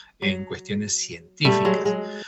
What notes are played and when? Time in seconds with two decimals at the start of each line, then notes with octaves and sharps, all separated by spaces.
0.22 F#3
1.45 G3 A3
1.65 F#3 G#3
1.85 F#3 G#3